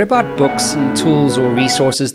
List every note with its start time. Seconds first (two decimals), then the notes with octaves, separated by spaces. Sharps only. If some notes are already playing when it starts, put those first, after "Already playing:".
0.14 C#3 B4
0.36 B2
0.43 F#5
0.49 A2
0.57 B2
0.72 D4
0.79 A2
1.00 B2 F#4
1.29 B4
1.44 C#3
1.57 F#5